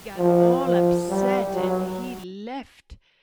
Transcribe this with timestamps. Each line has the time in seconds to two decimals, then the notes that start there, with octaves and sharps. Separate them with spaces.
0.17 F3
0.63 F3
1.09 G3
1.54 F#3